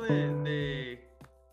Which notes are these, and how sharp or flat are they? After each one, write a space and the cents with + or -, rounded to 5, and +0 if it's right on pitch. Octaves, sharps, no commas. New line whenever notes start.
D3 +0 B4 +0